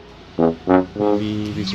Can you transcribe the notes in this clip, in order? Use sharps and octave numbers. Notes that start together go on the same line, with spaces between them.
E2
F#2
G#2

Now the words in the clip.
maybe this